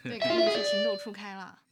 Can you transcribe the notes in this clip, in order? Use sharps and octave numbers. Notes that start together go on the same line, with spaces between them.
E5
F4
E5
G#4
D5